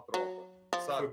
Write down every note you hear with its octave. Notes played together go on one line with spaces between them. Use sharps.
F#3
F3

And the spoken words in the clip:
tropa. Sabe?